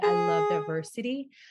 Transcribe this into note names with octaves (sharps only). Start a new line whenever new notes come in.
G#4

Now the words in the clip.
I love diversity.